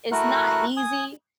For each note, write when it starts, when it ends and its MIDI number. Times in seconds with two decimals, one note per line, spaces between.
0.12 0.65 57
0.12 0.65 64
0.12 0.65 66
0.12 0.65 70
0.12 0.65 78
0.12 0.65 90
0.77 1.04 80
0.77 1.04 87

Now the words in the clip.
It's not easy,